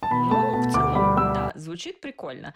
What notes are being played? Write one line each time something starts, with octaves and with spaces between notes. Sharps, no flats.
A5
B2 B5
A3 A5
B2 A5
D2 D6
G3 B5
G3 E6